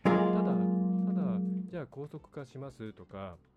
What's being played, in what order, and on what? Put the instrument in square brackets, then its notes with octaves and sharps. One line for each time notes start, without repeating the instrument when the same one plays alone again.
[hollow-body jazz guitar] F#3 G#3 A#3 F4 G#4 D#5